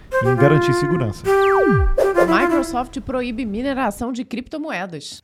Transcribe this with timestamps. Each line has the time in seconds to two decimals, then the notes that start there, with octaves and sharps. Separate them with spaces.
0.12 C5
0.25 G4
0.37 F4
1.26 G4
2.02 G4
2.14 F4
2.27 E4
2.40 F4
2.50 E4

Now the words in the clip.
em garantir segurança. Microsoft proíbe mineração de criptomoedas.